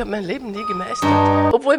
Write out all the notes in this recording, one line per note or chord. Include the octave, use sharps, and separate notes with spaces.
D#6
G2 D#4